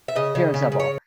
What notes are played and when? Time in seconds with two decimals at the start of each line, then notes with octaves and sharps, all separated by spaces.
0.08 E5
0.16 C#3 D#5
0.35 C#3
0.54 C#3
0.72 C#3
0.80 C#5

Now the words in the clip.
Pure and simple.